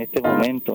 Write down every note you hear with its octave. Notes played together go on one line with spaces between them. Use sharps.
D3 G3 B3 D#4 F4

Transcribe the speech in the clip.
este momento,